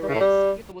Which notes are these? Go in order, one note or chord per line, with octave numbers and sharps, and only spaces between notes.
G3
C#3
A2
G3